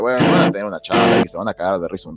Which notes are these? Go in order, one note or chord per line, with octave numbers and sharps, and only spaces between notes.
D3 F3 A#3 C#4 E4
F#3 A#3 C#4 F4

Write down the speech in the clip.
Bueno, van a tener una charla ahí que se van a cagar de risa un